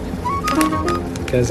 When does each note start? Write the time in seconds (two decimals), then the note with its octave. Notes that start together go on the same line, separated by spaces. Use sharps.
0.24 B5
0.29 C#6
0.43 D#6
0.51 C#4
0.57 D#4 C#6
0.71 D#4 C#6
0.85 F4 D#6